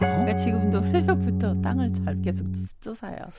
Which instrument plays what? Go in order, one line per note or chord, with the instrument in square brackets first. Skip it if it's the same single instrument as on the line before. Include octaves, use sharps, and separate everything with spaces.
[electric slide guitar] F#2 G#4 C#5 F#5